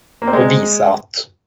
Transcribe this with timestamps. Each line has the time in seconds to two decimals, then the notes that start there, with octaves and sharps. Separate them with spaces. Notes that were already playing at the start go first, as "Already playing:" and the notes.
0.22 A#3
0.28 C4
0.33 G#3